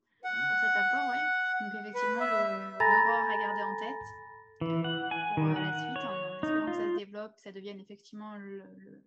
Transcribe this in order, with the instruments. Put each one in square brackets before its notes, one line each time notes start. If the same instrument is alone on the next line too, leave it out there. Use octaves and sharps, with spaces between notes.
[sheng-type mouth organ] F#5
B4
E5
[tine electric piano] A4 G#5 A#5 [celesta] B5 A6 A#6
[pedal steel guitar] E3
F#5
G#5
D#3
F#5
C#5
D#4
F4